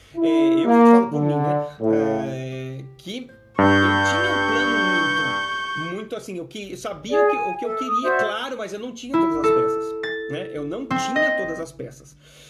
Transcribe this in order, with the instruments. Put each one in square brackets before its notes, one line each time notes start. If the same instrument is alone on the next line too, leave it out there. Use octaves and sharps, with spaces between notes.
[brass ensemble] E4
A#3
D3
A2
[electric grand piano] G2 [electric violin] C#6 G6
[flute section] G#4 D5
G#5
A4 E5
D#6
F#4 C5 D5 E5
[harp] E4
A4
A6
C4
D#5